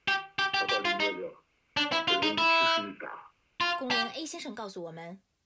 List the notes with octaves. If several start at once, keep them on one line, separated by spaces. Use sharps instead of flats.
G4
G4
G4
G4
F4
D#4
D4
E4
F4
D#4
E4
F4
G4